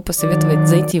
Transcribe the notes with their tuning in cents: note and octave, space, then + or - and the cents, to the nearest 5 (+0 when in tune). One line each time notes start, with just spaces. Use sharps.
D#3 -10 F#3 -35 D5 +0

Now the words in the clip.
посоветовать зайти